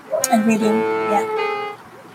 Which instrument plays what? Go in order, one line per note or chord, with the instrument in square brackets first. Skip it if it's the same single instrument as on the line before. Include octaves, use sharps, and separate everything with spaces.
[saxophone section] C4
[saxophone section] A2 [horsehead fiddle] A4
[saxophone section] A3 C4 G#4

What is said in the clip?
and reading. Yeah.